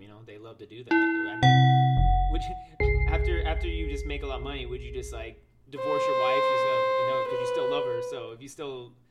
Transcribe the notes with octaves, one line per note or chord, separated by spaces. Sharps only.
E4
C3 F#5
F1
G1 C2 G#4 C7
C5
B4